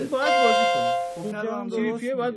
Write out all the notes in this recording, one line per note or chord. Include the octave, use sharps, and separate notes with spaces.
C5 F5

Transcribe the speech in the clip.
این باید بازی کنه. کوکر هم تریپیر باید.